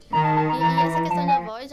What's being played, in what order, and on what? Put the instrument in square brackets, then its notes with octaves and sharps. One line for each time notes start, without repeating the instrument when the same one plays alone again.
[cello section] D#3 [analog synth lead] A#5
[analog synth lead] A5
A5
A#5
[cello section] E3 [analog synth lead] A#5
[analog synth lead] A#5
A#5
[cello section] F3 [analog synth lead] A5
[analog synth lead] G#5